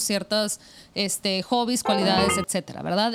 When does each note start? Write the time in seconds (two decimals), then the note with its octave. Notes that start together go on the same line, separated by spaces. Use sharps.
1.85 A4 C5 G5
2.01 F3 A3 E4
2.16 E1 F#3 A#4 C#6 E7
2.28 F2 D#6 C7 F7 G7